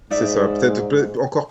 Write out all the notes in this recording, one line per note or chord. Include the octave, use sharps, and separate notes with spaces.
G#2 D#4 D5 E5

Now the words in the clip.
c'est ça. Peut-être peut- encore